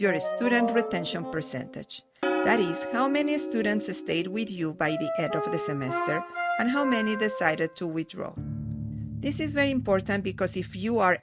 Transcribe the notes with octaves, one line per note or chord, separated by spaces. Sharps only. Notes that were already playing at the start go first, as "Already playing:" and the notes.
F#3
D#5
G3
A#3
A4
F2
D#2
C4
C#4 D#4 F#4 C#5
E5
G#4
F4
F5
C5
G#1 D2 A2 D3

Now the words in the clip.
your student retention percentage. That is, how many students stayed with you by the end of the semester and how many decided to withdraw. This is very important because if you are